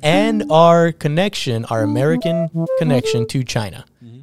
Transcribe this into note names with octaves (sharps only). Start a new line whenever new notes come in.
D4
D4
B3
E5
E3
C5
B3
A4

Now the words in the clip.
And our connection, our American connection to China, Mm-hmm.